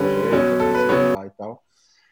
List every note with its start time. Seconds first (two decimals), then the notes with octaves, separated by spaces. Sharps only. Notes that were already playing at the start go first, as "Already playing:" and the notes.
Already playing: D3 G3 C#4 B4
0.31 B2 F#3 C#4
0.60 A4
0.74 B4
0.89 C#3 F#3 B3 C#5